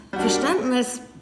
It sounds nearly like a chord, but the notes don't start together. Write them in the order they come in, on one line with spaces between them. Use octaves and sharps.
G3 F#4 D4 A#4